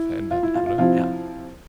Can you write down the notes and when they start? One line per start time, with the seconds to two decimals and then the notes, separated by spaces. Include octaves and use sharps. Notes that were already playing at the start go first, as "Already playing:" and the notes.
Already playing: E4
0.31 F4
0.43 E4
0.55 F4
0.66 F4
0.78 C3 F3 C4 E4 F4